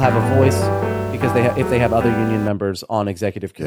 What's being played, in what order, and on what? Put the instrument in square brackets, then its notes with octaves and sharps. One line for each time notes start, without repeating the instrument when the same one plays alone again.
[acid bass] A2 [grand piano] G3 B3
[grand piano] G3 B3
[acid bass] G2
[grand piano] F#3 A3
[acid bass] F#2
G2
[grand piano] E3 G3
F#3 A3
E3 G3
[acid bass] E2 [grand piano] F#3 A3
[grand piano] G3 B3